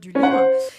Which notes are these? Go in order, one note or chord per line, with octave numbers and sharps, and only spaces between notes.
C#4
F#5
C5